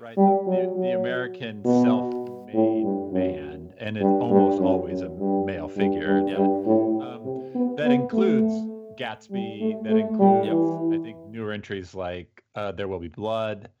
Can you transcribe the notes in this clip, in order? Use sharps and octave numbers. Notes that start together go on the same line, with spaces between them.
G3
F#3
F#3
B2
A2
G2
F#2
G2
G2
F#2
F#2
G2
G2
G2
G2
A2
C3
B3
B3
A3
G3
A3
A3
G3
E3